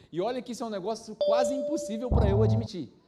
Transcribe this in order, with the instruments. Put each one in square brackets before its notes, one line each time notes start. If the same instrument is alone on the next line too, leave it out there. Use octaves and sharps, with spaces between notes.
[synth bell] D5
[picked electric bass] C#2 F#2 A#2
A2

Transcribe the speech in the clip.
E olha que isso é um negócio quase impossível para eu admitir.